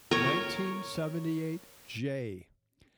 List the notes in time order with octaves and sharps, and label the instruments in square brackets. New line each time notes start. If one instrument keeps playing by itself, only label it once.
[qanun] A#4 C#5